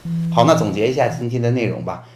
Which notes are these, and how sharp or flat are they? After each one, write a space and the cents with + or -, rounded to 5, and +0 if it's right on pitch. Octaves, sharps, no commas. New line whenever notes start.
E3 +20
E3 -35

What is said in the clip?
好，那总结一下今天的内容吧。